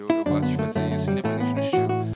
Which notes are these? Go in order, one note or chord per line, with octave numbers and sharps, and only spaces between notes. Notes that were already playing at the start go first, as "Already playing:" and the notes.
E4
F#2 D3 D4
B3
A3
F#2 D3 A3
A3
G3
A2 E3 A3
B3
C#4
A2 E3 F#4
F#4